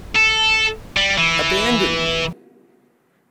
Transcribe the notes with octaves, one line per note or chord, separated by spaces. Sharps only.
A4
G3
E3